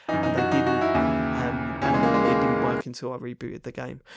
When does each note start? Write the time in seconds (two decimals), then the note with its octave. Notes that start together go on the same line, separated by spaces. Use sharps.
0.08 F#2 E3 D#4
0.23 D#4
0.38 F#4
0.52 D#4
0.67 F#4
0.81 E4
0.95 D#2 C#3 E3
1.81 D#2 C#3 E3 C#4
1.94 G#3
2.03 A#3
2.14 G#3
2.25 A#3